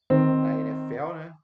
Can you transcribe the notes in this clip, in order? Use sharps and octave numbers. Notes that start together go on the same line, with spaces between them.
D#3 C4